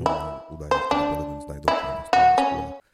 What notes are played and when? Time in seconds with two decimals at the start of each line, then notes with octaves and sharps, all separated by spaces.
0.06 E4
0.71 C5
0.91 D4
1.68 E4
2.13 F#4
2.38 C#4